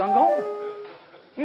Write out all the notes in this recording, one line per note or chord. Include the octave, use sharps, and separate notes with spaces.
G5
G5
D5
G#4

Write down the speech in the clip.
on going. He